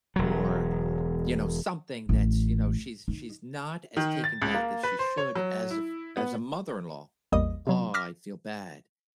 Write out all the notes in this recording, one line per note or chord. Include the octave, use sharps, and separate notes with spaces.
E1 F#3
A1
D#4
D#3
A6
C#2
A#3
B4
C5
C#5
F#3
E4
B3
A1 E2 G3 A#3 D#5 D#6
C3 F#3
D6 E6 F6 A#6 B6